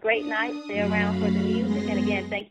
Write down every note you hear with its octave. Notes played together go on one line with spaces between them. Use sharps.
D4 D#6
F#2 F#3 A3 F#4 F5 B5
F#2 G#3 B3 G#4 C6 A#6